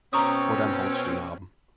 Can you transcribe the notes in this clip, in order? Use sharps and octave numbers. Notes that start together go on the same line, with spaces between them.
B2 C4 C#4 A#5 C#6 D#6